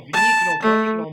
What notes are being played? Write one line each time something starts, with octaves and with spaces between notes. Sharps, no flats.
A5
A3